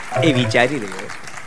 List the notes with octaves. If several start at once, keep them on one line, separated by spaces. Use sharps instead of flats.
F#5
B2 C5 E5
C3
B2
A2